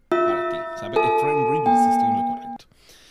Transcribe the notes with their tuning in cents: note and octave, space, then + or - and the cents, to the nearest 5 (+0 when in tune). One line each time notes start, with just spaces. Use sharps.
F4 +10 E5 +0 E6 -20
A4 +20 A5 -45
A#3 +45 G5 +40